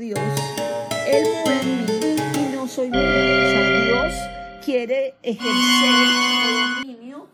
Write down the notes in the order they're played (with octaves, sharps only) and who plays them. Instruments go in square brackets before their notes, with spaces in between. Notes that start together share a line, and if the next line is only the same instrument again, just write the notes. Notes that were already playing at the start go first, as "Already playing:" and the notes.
[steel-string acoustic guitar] C#3
A#5
A#2
E5
A4
E4
C4
F#3
A4
D#4
C#3
F2
[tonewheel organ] F#1 G3 C#5 [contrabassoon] C3 [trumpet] F5
[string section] B3 C6 C#6 F#6